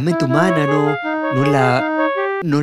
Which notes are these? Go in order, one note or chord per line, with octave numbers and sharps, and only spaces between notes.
E4
E4
C#5
G#4
F5
D#4
C#5
G#4
F5
D#4
C#5
G4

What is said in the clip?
mente humana no, no, la, no